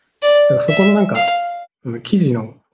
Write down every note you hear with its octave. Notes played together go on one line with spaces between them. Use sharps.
D5
E5
F5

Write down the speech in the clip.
だからそこのなんか、うん記事の